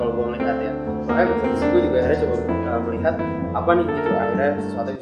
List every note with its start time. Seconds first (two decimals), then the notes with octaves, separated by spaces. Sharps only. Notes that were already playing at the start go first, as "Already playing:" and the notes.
Already playing: D2 D3 D4
0.16 D2
0.40 A3 C4
0.63 D3
0.87 D2
1.09 E2 A#3
1.27 A#3
1.32 A3
1.44 C4
1.56 E1
1.62 D4
1.79 E3
2.02 E2
2.26 A3
2.49 F2 E4
2.72 A#3
2.96 G1
3.18 E3 E4
3.42 F2
3.65 A#3
3.88 D3 A4
3.97 A#4
4.06 G2 A4
4.23 A4
4.34 G2
4.57 A3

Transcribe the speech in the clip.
kalau gue melihat ya. Makanya dari satu sisi gue juga akhirnya coba uh, melihat apa nih gitu akhirnya sesuatu yang